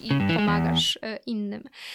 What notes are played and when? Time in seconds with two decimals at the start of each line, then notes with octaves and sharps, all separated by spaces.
0.11 C#3
0.20 G2
0.29 E3
0.38 G#3
0.48 E2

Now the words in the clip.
i pomagasz e, innym.